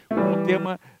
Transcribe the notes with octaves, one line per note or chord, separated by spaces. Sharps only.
A3
E3 G3